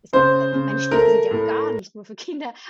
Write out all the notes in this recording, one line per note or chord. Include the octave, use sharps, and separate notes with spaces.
C#3 C5
C#3
A3 A#4
A2